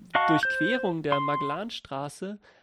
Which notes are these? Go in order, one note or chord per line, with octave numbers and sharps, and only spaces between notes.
F#4 D#5 F5 A5 C#6
C5 G6
C6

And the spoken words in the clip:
Durchquerung der Magellanstraße